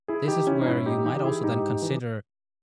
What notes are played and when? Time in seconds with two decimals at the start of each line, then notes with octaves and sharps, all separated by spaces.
0.08 E4 G#4
0.28 E3 D#4 G4
0.47 C#4 E4
0.61 D#4
0.66 G#2 C#4 E4
0.86 D#4 G4
1.05 E3 D#4 G4
1.17 G4
1.24 E4 G#4
1.43 G#2 D#4 G4
1.82 E3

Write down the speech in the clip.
this is where you might also then consider